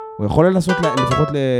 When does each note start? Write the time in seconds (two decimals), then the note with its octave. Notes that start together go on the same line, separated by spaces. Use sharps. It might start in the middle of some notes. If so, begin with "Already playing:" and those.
Already playing: A4
0.69 G4 B4
0.83 A4 C#5
0.97 B4 D5
1.11 C#5 E5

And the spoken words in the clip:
הוא יכול לנסות לה... לפחות ל...